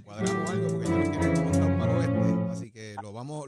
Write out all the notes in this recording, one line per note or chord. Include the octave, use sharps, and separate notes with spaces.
A2 F#3 G4
A2 E3
F#2 D3 F3 E4
F2 C#3 E3 E4
F#2 C#3 F3 C#4
A#2 F3
A2 F3